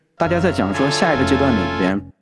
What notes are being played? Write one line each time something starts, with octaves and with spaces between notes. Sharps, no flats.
F#1 F#3 E5 F5
D3 F4 A4 G#5
F1 C#4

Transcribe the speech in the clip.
大家在讲说下一个阶段里边，